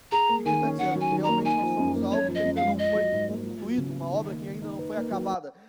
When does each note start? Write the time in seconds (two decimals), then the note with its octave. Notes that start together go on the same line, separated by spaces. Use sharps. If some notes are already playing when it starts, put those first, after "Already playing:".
0.12 G#4 A#5
0.29 A#3
0.46 D#3 G#5
0.62 C#4
0.79 D#3 F#5
0.96 F#3 G#5
1.12 D#3
1.24 A#3 A#5
1.45 D#4 G#5
1.62 F3
1.79 F#2
1.96 A#3
2.12 F#2 C#5
2.28 F3
2.35 D#5
2.46 F#2
2.56 F5
2.62 G#3
2.79 F4 D#5
2.95 F#3
3.12 G#2
3.29 A#3
3.45 F4
3.62 F#3
3.78 C#3
3.95 B3
4.12 D#3
4.28 A#3
4.45 D#3
4.62 D#4
4.79 B4
4.96 A#3
5.12 F#3